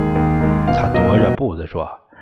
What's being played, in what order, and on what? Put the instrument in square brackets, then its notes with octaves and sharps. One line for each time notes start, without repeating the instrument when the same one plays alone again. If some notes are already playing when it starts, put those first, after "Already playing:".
Already playing: [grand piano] D#2 D#3 G#3 G#4
D#2
D#3 G#3
B2 F5
F#3 A#3 D#5
B2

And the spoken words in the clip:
他踱着步子说